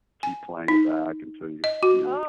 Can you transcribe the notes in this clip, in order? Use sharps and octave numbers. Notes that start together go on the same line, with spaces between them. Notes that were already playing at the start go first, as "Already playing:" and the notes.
G#5
D#4
D#5
F#4